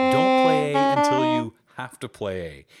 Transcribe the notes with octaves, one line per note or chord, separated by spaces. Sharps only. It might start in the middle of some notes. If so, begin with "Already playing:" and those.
Already playing: C4
C#4
D4
D#4